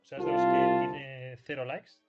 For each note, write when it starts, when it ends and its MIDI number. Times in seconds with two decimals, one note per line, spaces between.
0.19 0.98 36
0.19 0.98 65
0.19 0.98 81